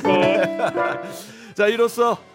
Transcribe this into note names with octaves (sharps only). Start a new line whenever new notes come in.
G3 D4 G4 A4 B4 D5
E4
F4 B4 D5 F5